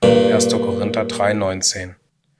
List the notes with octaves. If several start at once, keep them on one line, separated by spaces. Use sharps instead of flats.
G2 A#2